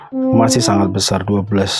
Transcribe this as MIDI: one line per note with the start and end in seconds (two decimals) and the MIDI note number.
0.13 0.55 60
0.60 0.88 64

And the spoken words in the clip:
masih sangat besar 12